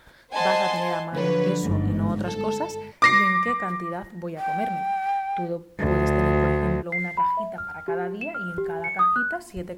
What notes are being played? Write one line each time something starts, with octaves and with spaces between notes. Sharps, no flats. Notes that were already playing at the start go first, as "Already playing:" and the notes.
C5 D#5 F#5 G#5 A5 C6
D3 F3 F#3 B4 C#5
G1 G#2
A4
D6 A#6 C7
G5
D2
C7
B5
E5
F6
G4
E7
F6
G4
C#7
D#6
F#6